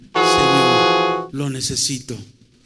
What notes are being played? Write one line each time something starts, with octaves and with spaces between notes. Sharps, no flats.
E3 F3 F#4 G#4